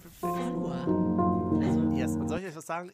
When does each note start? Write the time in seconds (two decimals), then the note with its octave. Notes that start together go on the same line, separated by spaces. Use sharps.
0.23 F3 F4
0.39 B3
0.55 F3
0.70 F3
0.87 F#2 D#4
1.03 F#1
1.18 F#1 F4
1.35 F#1
1.51 D#2 D#4
1.67 D#2
1.82 D#3